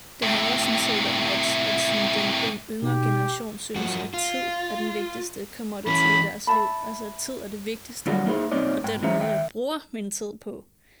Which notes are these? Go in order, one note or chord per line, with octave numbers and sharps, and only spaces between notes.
A2 C3
B2 D#4 G4
F#2 F3 F#4
F4
E3 C#4 B5
E5 F#5 A5 B5
D3 F#3 G3 A#3 F#4
A#3 D#4 E4 G#4 C5
B1 A#3 C4 C#4 D#4 D5
G#2 G5
E3 F#3 C#4 C5 E5 A#5
D#2 E5 G5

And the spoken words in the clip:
Det handler sådan set om, at, at sådan den unge, yngre generation synes, at tid er den vigtigste commodity i deres liv. Altså at tid er det vigtigste, og den måde, jeg bruger min tid på.